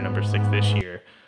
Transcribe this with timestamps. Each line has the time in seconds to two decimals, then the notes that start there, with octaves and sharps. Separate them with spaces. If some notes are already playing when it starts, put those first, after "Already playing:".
Already playing: G#2 B3
0.31 B3